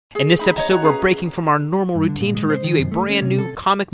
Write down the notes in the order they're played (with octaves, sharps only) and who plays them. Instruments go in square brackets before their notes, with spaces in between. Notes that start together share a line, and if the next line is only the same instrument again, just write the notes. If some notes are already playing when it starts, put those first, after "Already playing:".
[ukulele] G#4
D#4 B5
C#5 D#5 A#5
F#4 A#5
C#4 G#4 B4 A#5
[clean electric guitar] G2
D3
A#2
G#3
C5
D#3
F#2
A3
C#4
C3
A4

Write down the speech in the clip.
In this episode, we're breaking from our normal routine to review a brand new comic